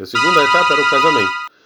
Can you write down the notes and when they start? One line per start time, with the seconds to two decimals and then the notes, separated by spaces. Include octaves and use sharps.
0.15 B5 D#6 F6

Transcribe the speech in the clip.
E a segunda etapa era o casamento.